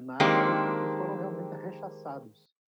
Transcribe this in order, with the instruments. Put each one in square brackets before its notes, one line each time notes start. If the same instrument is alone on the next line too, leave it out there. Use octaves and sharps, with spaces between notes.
[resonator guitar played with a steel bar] D#3 G#3 A#3 C4 D4 G4